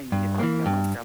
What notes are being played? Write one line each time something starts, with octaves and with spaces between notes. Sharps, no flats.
G2
E3 A#3
G2